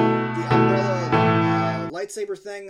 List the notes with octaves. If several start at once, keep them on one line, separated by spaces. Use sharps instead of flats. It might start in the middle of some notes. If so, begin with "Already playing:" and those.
Already playing: B2 A3 E4
B2 A3 E4
A2 E3 A3